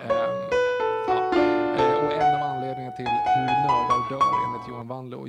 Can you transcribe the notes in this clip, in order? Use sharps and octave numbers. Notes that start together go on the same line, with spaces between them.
C#5
B4
A4
F#4
F4
D4
A4
F#5
G#5
F#5
G#5
B5
C#6
C#6
B5